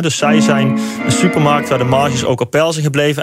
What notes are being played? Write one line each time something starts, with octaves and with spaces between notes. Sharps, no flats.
A3 C#4 F4
C3 A#3 D4 D#4 F5
F#2 G#3 A#3 B4